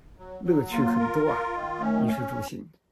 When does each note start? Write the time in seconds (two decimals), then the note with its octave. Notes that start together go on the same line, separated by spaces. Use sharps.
0.17 F#3
0.44 F#3
0.72 A#3 F4
0.99 A#4
1.26 F4
1.53 D#3
1.80 A3 C#4
2.07 C#4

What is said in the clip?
乐趣很多啊，衣食住行。